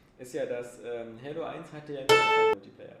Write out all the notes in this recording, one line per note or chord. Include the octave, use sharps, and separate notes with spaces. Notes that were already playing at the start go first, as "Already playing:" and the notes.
A4